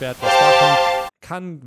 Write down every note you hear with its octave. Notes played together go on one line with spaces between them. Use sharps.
G4 C5 F5 A5